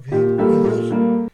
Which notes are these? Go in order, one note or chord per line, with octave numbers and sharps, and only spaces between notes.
A#2 G4
G3 A#3 G4 A4
A#2
G3 A#3